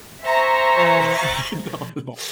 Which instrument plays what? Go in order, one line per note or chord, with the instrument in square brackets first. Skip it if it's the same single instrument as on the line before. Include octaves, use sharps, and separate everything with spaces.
[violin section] C5 E5 G#5 A#5 C#6